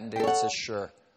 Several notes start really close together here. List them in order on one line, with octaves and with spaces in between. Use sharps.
G5 A4 C#5 F#5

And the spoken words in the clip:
And David says, Sure.